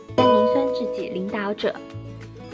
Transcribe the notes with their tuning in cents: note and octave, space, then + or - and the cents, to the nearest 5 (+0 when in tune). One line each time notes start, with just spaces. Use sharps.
B4 +15 D#5 -5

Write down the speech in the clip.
单宁酸制剂领导者。